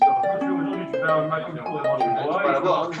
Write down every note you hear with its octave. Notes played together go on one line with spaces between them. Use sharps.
G5
D5
C#4
E4
C5
D#5
G#5
D#5
G5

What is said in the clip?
Tu- Aujourd'hui, tu fais un tour devant chez.